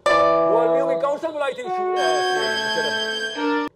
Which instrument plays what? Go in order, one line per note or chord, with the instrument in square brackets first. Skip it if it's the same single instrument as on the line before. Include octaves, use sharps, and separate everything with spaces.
[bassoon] E3 [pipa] D5
[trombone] F#4
[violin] G6 G#6
[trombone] A3
[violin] D4 [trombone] A#4